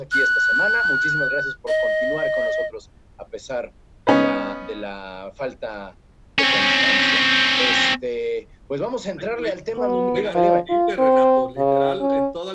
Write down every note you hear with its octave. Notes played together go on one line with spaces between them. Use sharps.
F#6
D#5
B3 C#4 D#4 B4
C4 C#4
B3
F3
F4
C4
C#3
C#4